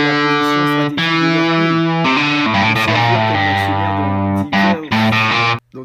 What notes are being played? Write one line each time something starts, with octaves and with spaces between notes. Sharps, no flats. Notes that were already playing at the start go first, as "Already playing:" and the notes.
Already playing: D3
E3
C3
D3
A2
G2
A2
A2
A2
A#2
A2
G2
G2
A2
A2
A#2